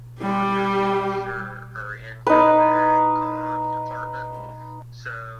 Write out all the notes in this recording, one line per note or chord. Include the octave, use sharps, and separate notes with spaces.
G3 G4
D#4 B4